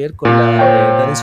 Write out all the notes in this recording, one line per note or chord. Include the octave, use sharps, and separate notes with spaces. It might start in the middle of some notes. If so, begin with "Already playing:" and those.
A#2
C5 C#5 G5